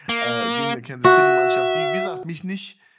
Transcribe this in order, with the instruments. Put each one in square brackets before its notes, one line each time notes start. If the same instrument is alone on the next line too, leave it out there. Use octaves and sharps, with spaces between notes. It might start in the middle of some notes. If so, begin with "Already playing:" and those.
[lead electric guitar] A#3
[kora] F#4 [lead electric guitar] E5